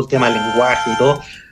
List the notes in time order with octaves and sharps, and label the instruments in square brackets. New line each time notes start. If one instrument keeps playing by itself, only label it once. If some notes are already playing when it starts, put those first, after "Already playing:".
[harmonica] A4 F5 G5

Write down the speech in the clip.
el tema del lenguaje y todo,